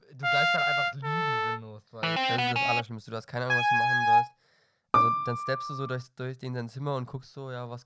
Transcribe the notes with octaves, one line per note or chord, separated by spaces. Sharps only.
F5
F5
A4
E3
C4
B3
C#4
G#5
D6